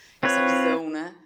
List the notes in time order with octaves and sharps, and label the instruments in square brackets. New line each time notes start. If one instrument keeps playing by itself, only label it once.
[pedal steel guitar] C4 F4 B4 C#5